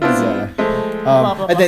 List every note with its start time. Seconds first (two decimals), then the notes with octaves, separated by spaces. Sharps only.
0.02 B3 C4 D4 E4 F4
0.58 F3 G#3 A3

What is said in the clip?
yeah. Blah, Um, blah, and they, blah.